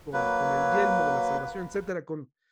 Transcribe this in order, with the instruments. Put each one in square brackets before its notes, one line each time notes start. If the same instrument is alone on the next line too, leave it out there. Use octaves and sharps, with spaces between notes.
[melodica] F#3 A#3 B4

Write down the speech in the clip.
Con, con el yelmo de la salvación, etcétera, con